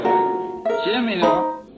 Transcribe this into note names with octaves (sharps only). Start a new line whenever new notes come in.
F4 F#4 A#4
A#4 E5
D#4 C5 A#5 B5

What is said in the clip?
ရှင်းပြီနော်